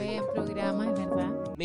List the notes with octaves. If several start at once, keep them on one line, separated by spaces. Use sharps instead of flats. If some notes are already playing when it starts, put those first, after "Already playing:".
A#4
C5
C#5
F#2 D#3 A#3 D#4 D#5
C#4 C#5
C#4 C#5
F#2 D#3 A#3 C#4 C#5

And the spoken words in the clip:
hoy día. Buen programa, es verdad. Me